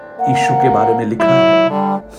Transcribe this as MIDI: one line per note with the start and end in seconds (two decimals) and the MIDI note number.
0.20 1.10 58
0.20 0.99 78
1.20 1.67 54
1.20 1.67 64
1.70 1.93 50
1.70 1.95 55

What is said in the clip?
यीशु के बारे में लिखा है।